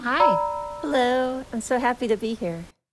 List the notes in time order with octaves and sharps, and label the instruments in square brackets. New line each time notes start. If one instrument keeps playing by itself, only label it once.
[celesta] D5 A#5 B5 E6